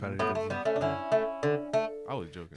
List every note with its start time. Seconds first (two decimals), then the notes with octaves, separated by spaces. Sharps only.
0.19 A2 B3
0.35 A3
0.50 G3 B3
0.65 A3 C#4
0.76 D4
0.81 D3 C#4 E4
1.12 A3
1.43 D3
1.73 A3